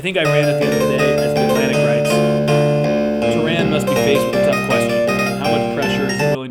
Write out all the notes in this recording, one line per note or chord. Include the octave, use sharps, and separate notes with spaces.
D3 D#5
F5
D2 D5
A#4
C5
D3 D#5
F5
D2 G5
C5
A#4
D3 D#4
D#4
D2 F4
D3 F4
D2
A#2
C2
C5
A#2 A#4
C5
C2 D5
D#5
A#2 D#5
D5
C2 D#5
D#5
F5
A#2 G5
C2 A5
A#5
D3 A5